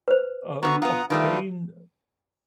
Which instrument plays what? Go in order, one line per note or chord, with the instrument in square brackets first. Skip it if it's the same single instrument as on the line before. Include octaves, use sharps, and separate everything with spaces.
[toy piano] B4 C5
[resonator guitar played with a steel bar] D3 F3 B3 [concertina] F#4 A#5 C#6
[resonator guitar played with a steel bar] B3 F4 [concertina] F#5 A#5 D#6
[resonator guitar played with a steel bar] D#3 G3 A3 [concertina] D4 F4 B4